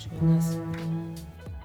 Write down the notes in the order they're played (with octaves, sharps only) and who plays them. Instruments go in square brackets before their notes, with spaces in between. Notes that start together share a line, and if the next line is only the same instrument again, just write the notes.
[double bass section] E3